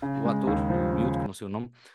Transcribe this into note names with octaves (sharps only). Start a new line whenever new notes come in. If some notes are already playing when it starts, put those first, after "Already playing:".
C#3
G#3
D#2
F3
C#3